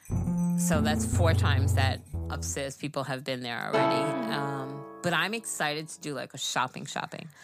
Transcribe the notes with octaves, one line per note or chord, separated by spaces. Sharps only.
F#1 B2 F3
F3
E2 A2 A3 B3
F#2 A#2 B3
E2
C#3 G3 C#4 E4 A4